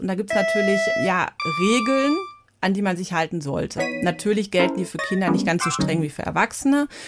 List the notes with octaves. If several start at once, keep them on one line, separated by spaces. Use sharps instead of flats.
E5
D6
E3 B3 D#4 C#5 B6 D#7
C#4 E4 A4 A#4 C5
C#5 D#5 A6 A#6
G3 G#3 A#3 B3 C#4 D4
F#5 G5 C6 D6 E6
D3 E3 F#3 C#4 D#4